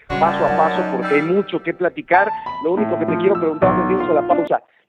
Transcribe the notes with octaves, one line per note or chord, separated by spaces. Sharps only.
C#3 G3 G#3 D4 F#4 B4 C#5
F#2 F4 G4 D5 A5
F#3 D#4 F#5 G5
C#4 D#4 A#4
G3 F5 E6
A5
B5
A2
F3
E6
B1
F4
D4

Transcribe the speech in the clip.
paso a paso porque hay mucho que platicar. Lo único que te quiero preguntar antes de irnos a la pausa,